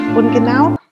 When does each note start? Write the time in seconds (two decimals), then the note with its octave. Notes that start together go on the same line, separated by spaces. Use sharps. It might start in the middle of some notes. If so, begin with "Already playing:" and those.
Already playing: A3 D4 F4
0.08 A2
0.28 C4
0.49 A2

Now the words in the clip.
Und genau